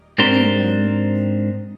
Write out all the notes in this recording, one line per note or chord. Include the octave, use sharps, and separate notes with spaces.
G#2 C4 D4 G4 A#4 C5